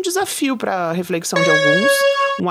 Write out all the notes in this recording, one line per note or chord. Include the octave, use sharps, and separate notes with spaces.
C#5